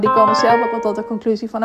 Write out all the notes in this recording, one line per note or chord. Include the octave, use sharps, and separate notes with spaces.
C4
C5
D4
C#5
A#4